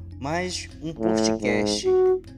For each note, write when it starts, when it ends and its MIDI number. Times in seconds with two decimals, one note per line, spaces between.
0.99 1.33 45
1.42 1.75 44
1.85 2.13 66